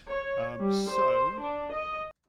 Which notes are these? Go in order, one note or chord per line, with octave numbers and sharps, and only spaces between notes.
C#5
G3
C5
D4
D#5